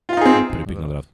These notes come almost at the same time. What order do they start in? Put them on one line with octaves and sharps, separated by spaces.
F4 F5 D#4 G#4 C4